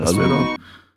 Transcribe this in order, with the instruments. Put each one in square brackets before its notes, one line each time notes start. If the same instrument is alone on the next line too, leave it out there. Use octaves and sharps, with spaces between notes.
[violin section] B3 D#4 F#4 C#6